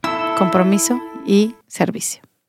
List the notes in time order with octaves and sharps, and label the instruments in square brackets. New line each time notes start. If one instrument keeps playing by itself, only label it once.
[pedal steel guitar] E4 A4 [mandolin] E6